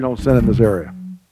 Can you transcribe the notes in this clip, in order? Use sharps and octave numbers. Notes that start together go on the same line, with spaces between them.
D#4
D3
G3
B2
F#3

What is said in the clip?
don't sin in this area.